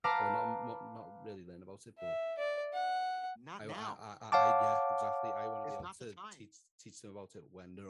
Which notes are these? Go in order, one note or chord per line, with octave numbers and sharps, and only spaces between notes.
B4 F5 A5 A#5 D6 F6
E5
D5
F#5
C#5 F5 F#5 A5 D6